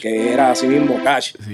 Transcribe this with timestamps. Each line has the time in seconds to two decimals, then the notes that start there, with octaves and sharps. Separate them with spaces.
0.15 C4 E4
0.57 C4 E4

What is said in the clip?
que era así mismo cash.